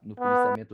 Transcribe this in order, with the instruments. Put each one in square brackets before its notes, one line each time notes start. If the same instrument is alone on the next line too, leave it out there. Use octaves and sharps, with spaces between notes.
[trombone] B3